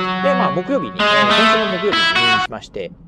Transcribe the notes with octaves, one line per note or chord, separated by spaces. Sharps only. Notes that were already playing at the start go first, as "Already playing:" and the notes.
Already playing: F#3
G#3
A3
E4
F#4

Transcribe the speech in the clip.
で、まあ、木曜日に、えー、先週の木曜日に入院しまして、